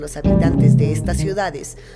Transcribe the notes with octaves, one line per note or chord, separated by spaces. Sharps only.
A1 D2 E3 G3
A1 C#3 C4 C#4
C3 E3 G3 A3
A2 D#3
C2
D#3